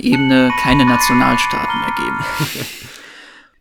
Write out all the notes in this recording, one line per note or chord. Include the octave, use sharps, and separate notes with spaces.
A5 F#6 C#7 F#7
A5 B5 C#6 A#6 D#7
B5 C6 D6 F#6 A6 D#7
A6 C7 C#7
A#5 F6 G7
F6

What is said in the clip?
Ebene keine Nationalstaaten mehr geben.